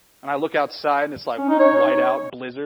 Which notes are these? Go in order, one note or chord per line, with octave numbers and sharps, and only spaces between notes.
C#4
D#4
C#5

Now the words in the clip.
And I look outside and it's like, whiteout blizzard.